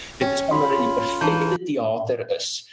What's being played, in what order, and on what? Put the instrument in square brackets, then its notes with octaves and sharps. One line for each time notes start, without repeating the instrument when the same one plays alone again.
[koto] C#4 [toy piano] G5
[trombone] F4 [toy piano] F#4 A4 D#6 [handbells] B5 C6
[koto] E3 [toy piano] D#4 A5 A#5 [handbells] G6